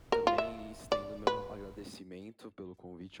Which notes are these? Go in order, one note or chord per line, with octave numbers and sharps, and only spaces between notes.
A#4
F4
E5
D5
B4